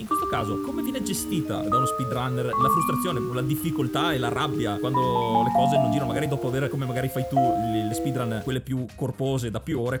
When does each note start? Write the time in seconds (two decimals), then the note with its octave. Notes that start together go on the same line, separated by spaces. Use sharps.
0.10 G4 D6
0.37 D4
0.65 A#3
0.91 G#4
1.19 D#4
1.45 D#5
1.72 A4 D#6
1.99 C#5
2.26 A4
2.53 G#3 C#6
2.61 D6
2.70 C#6
2.80 B3
3.06 F#4
3.33 D#4
3.61 D#4
3.87 G4
4.14 G#4
4.41 D#4
4.67 G#4
4.94 F#3 B5
5.15 A5
5.22 A#3
5.35 G#5
5.49 F#3
5.55 F5
5.75 D4 E5
6.02 A#4
6.29 F4
6.56 G#4
6.83 F5
7.09 C5
7.37 E4 F5
7.64 E4
7.91 B4
8.18 G#4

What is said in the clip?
In questo caso, come viene gestita da uno speedrunner la frustrazione, la difficoltà e la rabbia quando le cose non girano? Magari dopo aver, come magari fai tu, le speedrun, quelle più corpose da più ore,